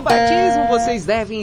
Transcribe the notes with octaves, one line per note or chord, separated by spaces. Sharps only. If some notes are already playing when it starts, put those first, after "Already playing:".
A#3